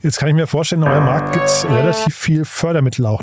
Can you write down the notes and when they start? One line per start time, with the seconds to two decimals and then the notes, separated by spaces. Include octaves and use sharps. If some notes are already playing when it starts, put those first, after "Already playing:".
0.86 G1 G2 G6
1.30 C#5
1.68 A3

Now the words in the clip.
Jetzt kann ich mir vorstellen, in eurem Markt gibt es relativ viel Fördermittel auch.